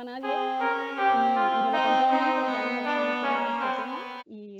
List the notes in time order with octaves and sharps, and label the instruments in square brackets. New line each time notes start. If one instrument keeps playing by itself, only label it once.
[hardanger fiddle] C4 [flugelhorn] G#4
[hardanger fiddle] C#4 [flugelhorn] A#4
[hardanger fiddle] C4 [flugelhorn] G4
[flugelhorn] F4
[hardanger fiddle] C4 [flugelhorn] D#4
[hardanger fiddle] C4 [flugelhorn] D#4
[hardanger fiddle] B3
[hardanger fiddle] B3 [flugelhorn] D4
[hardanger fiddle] A#3 [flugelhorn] C#4
[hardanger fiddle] B3 [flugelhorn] C4